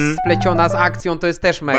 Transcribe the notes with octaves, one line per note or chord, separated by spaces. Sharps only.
F#5
A2 G3 G5
F#5
E5
D5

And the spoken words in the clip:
jest spleciona z akcją, to jest też mega.